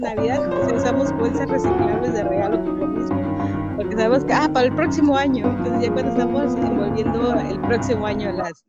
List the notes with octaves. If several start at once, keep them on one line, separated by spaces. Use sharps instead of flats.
C2 D5
C2
D5
F3
C5
C#5
C2
F#2 C#5
C5
F#2 C#5
D#3 C5
F#2
D3 A#4
F3 A4
D2
F#4
D2 F4
E3 F#4
E3
E3 F4
E3
F#3 E4
F#3 D#4
C#3 D#4
F#3 D#4
G2 C#4
D#3
G2
D#3
F2
F#3
F#3
D3
D#3 C4
D#3
G#2
D#3
F#2
F#2
F#3
D#3
G2 B3
F3
A#3
G2
G#3
F3
F3 A#3
F3 B3
F2 A#3
F2 B3
D2 A#3
B3
D3
A#3
D2
D2
A#3
D3 B3
D3
F#3
G2
C2
C2
C2
F3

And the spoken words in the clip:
Navidad, o sea, usamos bolsas reciclables de regalo por lo mismo, porque sabemos que, ah, para el próximo año, entonces ya cuando estamos envolviendo el próximo año las